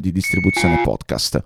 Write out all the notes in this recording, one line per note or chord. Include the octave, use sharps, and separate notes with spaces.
C#7
F4 G#5 C7